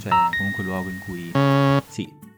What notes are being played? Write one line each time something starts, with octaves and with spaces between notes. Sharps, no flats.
A#5 E6
A#6
C#3